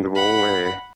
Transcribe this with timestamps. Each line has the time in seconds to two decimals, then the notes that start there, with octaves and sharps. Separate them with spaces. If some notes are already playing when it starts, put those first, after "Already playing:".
0.15 F#5 B5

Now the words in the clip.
de bom é